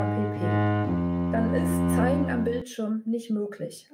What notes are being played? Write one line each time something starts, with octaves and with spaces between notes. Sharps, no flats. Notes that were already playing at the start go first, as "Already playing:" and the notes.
Already playing: G#2
G#2
F2